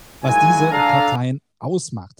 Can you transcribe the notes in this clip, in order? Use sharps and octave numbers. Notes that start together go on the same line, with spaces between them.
G#2 F#3 A#3 E4 G#5
D4 A4 F5 A#5